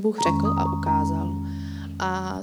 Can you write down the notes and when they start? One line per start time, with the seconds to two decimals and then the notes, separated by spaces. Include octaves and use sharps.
0.18 A#5
0.24 F2 D#3 G#3 C#4 C#6
0.45 D#6
0.57 A#5
0.66 C#6
0.86 F2 D#3 G#3 C#4 A#5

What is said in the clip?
Bůh řekl a ukázal. A